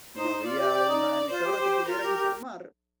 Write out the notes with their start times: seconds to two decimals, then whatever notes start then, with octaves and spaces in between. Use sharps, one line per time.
0.15 D#4 C5
0.29 D#4
0.44 F4 D5
0.58 G4
0.73 G4
0.87 D#4
1.30 F4 C5
1.44 G4
1.59 G4
1.87 F4 A#4
2.03 G4
2.17 G4